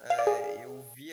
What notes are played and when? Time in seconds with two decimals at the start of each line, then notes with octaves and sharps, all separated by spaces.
0.10 F5
0.19 D5
0.27 G#4